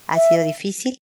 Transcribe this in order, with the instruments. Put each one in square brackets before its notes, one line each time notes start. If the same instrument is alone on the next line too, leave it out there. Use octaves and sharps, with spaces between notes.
[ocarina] E5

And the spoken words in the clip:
Ha sido difícil.